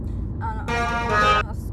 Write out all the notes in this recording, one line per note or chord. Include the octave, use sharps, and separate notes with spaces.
A#3
A#3
G#3
C4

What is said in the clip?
Áno, Ariana Grande má